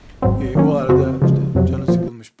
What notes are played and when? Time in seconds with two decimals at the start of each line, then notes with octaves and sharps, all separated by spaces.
0.22 G#1 G#2 F#3 C4
0.55 D#3 F#3 A#3 C#4
0.89 F2 C#3 F3 C4 F#4
1.22 C#3 F3 G#3
1.55 F2 C3 F#3
1.88 A#2 F3